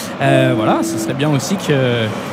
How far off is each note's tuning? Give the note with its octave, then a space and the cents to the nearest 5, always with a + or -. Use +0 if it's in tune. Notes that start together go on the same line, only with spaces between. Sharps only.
E4 +0 C5 +30 D#5 +0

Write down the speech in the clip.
Euh, voilà, ce serait bien aussi que